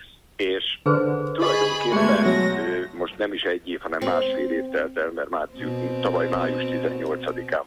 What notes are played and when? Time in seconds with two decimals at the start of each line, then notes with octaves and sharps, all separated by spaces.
0.86 D3 G#4 B4 C5
1.42 G4 G#4 D#5 B5
1.92 B2 G#3 A3 B3 G4 G5 C6 G#6
2.26 F#3 A#6
4.01 C4
5.53 B2 C4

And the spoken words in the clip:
és tulajdonképpen most nem is egy év, hanem másfél év telt el, mert március, tavaly május 18-án